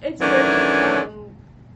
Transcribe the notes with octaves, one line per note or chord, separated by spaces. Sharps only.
D#3 E3 F#3 A3 C#4 D4